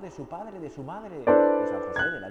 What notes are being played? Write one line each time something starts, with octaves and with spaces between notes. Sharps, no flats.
D4 E4 A4 B4 C5 D5
F#6 G#6